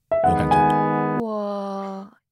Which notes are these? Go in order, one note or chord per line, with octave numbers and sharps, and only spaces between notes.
E5
D#3 G#3 B3 F#5
G#5